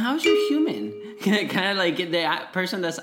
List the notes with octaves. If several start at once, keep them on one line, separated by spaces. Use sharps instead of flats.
G#4 D7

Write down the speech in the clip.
how's your human?" kind of like the person that's